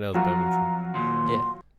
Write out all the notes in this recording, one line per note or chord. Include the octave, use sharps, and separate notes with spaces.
F2 F#3 F4 F#4 A#5
D#2 A#2 C6